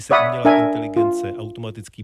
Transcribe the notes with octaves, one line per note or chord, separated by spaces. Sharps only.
C#5 D5 E5 F#5 B5 D#6
D4 A#4 E5 G#5
F4